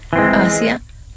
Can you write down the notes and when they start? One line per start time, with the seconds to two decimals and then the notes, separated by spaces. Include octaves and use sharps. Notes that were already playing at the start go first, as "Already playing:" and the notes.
0.13 E3
0.16 C4
0.18 G#3